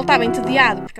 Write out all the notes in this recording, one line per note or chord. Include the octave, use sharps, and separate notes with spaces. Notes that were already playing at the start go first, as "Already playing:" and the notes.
Already playing: F2 D3 F3
E4 F#4
E4 F#4
C2 C3 E3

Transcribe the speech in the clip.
estava entediado porque